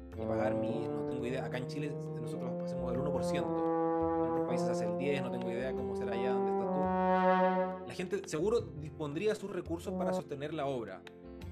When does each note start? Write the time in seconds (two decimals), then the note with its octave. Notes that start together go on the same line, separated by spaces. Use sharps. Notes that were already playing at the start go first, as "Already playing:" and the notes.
0.18 A2
0.71 D3
1.25 D#3
2.33 F3
3.40 E3
4.48 F3
5.01 F#3
5.55 G3
6.09 G3
6.62 F#3
9.85 F#3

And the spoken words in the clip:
y a pagar mi, no tengo idea, acá en Chile nosotros hacemos el 1%, en otros países hace el 10%, no tengo idea cómo será allá donde estás tú. La gente seguro dispondría sus recursos para sostener la obra